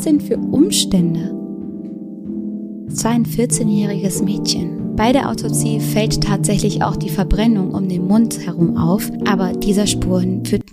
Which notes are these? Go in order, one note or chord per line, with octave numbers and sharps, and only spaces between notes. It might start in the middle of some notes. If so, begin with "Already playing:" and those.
Already playing: E3 G3 C4 D#4
G3 A#3 D4
G#3 B3 E4 G4 A#4
F3 A3 C4 D#4
G#3 B3 E4
C3 D#3 G#3 C#4
E3 G#3 C4 F4 A4
F3 A3 D4 G4 A#4
B2 F#3 A3
D3 F3 A#3 D4 F4
D#3 G3 B3 D#4 G#4
E3 G#3 B3 E4 A4
E3 A3 D4 G4 A#4
F3 A3 D4 G4 A#4
C#3 F3 A#3 D#4
F3 A#3 C#4 F#4 A#4
A#2 F#3 B3 D#4